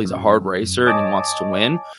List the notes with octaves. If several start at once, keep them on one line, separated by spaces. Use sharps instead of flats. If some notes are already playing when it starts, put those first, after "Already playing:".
F#2
C#5 D#5 G#5 A5 D6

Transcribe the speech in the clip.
He's a hard racer and he wants to win.